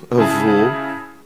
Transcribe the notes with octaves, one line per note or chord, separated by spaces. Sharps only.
C#3 E4 G#4 A5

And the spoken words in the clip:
avô